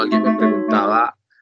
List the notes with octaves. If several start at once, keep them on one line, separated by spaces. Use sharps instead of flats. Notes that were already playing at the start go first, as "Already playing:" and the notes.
Already playing: C4 D#4 F#4
A3
A3
A3 D#4 F#4 C#5
A3